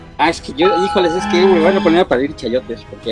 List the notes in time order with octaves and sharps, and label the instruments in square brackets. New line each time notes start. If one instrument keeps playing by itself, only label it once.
[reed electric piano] G#5 E6 [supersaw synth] F#6
[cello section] G#3 [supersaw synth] G5 A5 G#6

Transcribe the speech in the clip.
Ah, es que yo, híjoles, es que me voy a poner para ir chayotes, porque